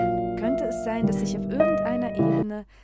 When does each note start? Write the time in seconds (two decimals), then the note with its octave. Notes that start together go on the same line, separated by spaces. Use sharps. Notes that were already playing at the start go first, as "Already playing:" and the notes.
Already playing: A#1 A#2 F#3 F5
0.44 E5
1.02 G1 G2 D#3 G3
1.60 D#5
2.19 C#3 E3 G3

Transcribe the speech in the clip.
Könnte es sein, dass ich auf irgendeiner Ebene